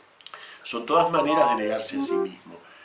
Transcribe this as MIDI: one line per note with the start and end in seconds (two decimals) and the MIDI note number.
0.94 1.06 71
0.94 1.06 81
1.14 1.22 82
1.14 1.22 85
1.27 1.53 75
1.27 1.53 80
1.27 1.53 83
1.27 1.53 85
1.53 1.78 72
1.91 2.06 61
2.07 2.21 65
2.07 2.21 67